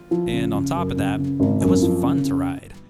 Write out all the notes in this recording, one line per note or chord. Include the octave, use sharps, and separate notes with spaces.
F3
C#3
C#3
F#2
C#3
C#3
G#1
F#2
F3
C#3
C#3